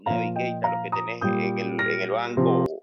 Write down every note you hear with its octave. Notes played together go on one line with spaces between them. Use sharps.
A#2 F3 F5 A#5
D#5 G5
F5 A#5
A#5 D#6
A#2 G3 D#6 G6
F6 A#6
C3 F3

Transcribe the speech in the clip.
Navi Keita, los que tenés en el, en el banco o,